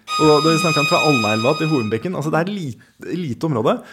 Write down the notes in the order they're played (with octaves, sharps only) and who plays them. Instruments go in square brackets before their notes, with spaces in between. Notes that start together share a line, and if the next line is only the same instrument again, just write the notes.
[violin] D#6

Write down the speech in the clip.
og da vi snakka fra Alnaelva til Hovenbekken altså Det er lite, lite, område.